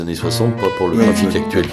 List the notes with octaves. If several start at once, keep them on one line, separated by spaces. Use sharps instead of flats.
A#2
B4
G#3 B3
A3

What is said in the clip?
années 60, pas pour le trafic actuel.